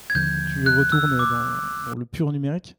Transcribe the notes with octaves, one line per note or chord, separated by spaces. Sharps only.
G#6
D#2 D3 F3 G6
F#6
E6
D6